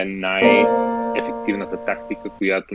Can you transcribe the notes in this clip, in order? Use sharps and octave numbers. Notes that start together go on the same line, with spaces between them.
A#3 C5 D5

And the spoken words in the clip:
е най- ефективната тактика, която